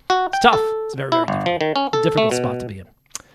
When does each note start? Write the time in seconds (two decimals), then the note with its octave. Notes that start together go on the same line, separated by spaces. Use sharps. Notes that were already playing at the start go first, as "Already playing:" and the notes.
0.10 F#4
0.33 G5
0.53 A4
1.12 E4
1.28 G1
1.46 F3
1.61 D#3
1.76 C#4
1.93 A4
2.18 A3
2.31 B2